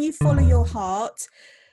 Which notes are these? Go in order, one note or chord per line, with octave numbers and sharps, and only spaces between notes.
D3
A2
E2